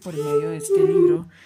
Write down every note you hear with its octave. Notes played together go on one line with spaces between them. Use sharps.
A4
G4
F#4
G4
F4